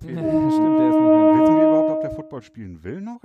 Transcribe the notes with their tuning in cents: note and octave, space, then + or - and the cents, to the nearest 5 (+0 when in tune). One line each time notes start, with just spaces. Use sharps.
D#4 +5